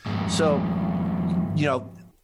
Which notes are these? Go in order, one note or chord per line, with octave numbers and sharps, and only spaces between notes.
F2 G#2